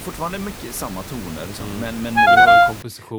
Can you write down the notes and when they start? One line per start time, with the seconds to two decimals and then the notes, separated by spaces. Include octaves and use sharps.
2.17 G#5
2.27 F5
2.37 F#5
2.47 F5